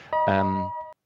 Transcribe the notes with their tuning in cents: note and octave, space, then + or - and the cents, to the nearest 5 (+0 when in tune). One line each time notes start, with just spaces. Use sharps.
D#5 +0 B5 -45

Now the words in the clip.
Ähm,